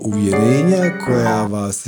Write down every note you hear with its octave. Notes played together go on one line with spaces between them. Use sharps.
A3
C#3 G#4 C#5 D5 F#5 C7
G3 F#6 A#6 C#7
A#1 F3 A3
A4 F#5 A5 A#5 C6 G6